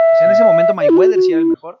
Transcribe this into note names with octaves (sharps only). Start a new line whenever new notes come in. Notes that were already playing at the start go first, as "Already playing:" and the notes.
Already playing: E5
D5
E4
F#4
F#4
E4